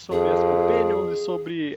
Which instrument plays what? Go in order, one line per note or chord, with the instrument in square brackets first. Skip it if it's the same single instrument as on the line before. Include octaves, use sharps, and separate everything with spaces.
[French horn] F2 [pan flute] G#4